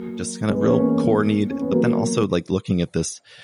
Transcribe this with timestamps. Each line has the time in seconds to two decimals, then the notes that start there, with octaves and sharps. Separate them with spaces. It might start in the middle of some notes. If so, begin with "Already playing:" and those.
Already playing: F#3 A#3
0.50 G#3 B3
0.64 A#3 C#4
0.79 A#3 C#4
1.50 C#4
1.62 B3
1.71 F#3 A#3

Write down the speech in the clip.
just kind of real core need, but then also like looking at this,